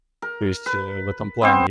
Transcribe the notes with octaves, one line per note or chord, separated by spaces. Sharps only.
A#4
B4
B3 C4 C5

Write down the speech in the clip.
То есть э, в этом плане